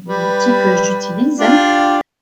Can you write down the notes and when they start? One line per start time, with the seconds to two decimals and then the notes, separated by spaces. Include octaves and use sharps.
0.08 G3 B4
1.40 D4 F4 G4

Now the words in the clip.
l'outil que j'utilise. Hein.